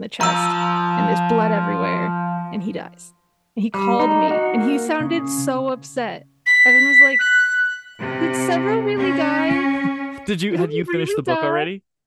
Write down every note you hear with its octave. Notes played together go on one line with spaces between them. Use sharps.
F3 A#5 E6
G3
D#4
F#4
A#3
C#3
B6
F#6
C3
C#4